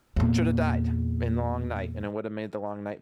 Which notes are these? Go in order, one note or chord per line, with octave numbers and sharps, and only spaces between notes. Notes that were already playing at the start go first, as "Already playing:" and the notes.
E2 A#2